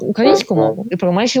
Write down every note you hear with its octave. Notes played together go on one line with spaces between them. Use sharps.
F3 C#4 G4
A2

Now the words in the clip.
українську мову і про межі